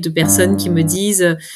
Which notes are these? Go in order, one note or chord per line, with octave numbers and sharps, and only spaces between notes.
G2
G2
E3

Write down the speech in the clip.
de personnes qui me disent, euh,